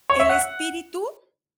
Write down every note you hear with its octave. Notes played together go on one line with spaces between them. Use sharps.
C#5
E5
F#5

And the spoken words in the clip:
El espíritu